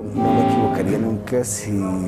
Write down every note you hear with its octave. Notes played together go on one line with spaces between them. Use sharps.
E2 A2 C#4 G4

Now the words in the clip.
No me equivocaría nunca si